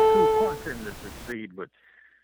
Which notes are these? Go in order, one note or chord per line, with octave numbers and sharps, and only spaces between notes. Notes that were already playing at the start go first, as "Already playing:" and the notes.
Already playing: A4